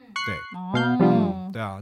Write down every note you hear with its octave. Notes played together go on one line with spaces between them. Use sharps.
C#6 F#6 C7
B2 F5 G6
F3 G3 D4 F4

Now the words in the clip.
对，哦，嗯，对啊。